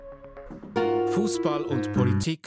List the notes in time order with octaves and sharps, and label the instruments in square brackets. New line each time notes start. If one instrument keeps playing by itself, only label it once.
[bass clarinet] G#2 [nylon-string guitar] F4 F#4 A#4
[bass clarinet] E4
G#2
[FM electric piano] G2 [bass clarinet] B2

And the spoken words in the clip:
Fußball und Politik